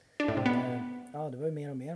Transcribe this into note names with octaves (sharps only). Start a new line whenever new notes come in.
D4
A2
C3
B3